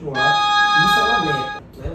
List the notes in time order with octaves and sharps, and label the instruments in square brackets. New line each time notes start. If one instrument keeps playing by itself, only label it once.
[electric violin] G#5 D#6